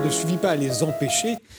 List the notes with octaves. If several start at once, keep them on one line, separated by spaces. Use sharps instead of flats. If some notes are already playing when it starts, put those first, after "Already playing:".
Already playing: E3 G#3 C#4 F4 F5
E5
D#5
D#5
E5
F5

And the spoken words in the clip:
ne suffit pas à les empêcher,